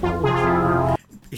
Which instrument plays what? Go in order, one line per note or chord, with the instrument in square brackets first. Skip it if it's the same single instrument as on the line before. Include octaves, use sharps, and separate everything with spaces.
[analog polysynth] F2 F4
C3 F3 G#4
F4
F2 E4
C3 F3